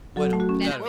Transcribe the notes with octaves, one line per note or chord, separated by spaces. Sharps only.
F#3 F#4 A4
A3
F#4
C#4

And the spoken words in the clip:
Bueno, claro.